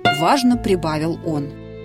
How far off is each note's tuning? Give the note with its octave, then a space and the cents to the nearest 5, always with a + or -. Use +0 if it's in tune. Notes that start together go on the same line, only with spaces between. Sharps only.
F5 +20